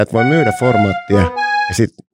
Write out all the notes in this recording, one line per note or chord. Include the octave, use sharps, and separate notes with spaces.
F#5
F5
B3
G#5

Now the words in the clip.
et voi myydä formaattia, ja sitten